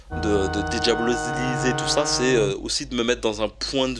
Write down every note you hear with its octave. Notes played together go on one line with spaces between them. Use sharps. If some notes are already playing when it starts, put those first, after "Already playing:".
E2 D#3 F#5
C#3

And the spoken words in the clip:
de, de, dédiaboliser tout ça c'est euh, aussi de me mettre dans un point de